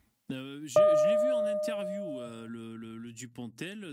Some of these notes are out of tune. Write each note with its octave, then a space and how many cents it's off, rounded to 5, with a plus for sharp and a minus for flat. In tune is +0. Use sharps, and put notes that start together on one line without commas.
D#5 -35